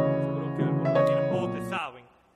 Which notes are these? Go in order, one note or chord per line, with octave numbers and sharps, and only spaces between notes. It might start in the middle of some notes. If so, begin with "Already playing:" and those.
Already playing: D2 C#3 E3 C#5 D#5
D2 C#3 E3
E5
C#5 D#5
B1 A#2